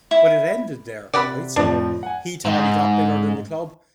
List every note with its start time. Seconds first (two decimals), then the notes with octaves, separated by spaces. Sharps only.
0.11 E4
1.14 C3 D5 F#5 B5
1.56 F2 A2 F3 D4
2.03 F#5 G#5
2.45 G#2